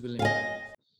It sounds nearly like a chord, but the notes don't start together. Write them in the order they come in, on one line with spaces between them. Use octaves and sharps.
F5 G#5 D#5